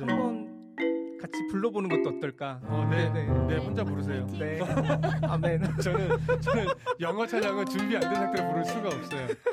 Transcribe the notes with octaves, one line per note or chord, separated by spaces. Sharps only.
F#3 A#3 D#4 A#5 C#6
C#4 E4 B4
D#4
C#4 F4 G4 E5
A2 D#3
E2 C3
G2
E1 D#3 D4
C4
G#4
F4
A4
F3
D5
D5
A5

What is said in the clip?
한번 같이 불러보는 것도 어떨까? 어, 네. 네. 네, 혼자 부르세요. 네. 아멘. 저는 저는 영어 찬양은 준비 안 된 상태로 부를 수가 없어요.